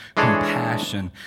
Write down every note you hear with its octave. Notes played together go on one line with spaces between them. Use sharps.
E3 G#3 D4 G#4 A4 C#5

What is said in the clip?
compassion,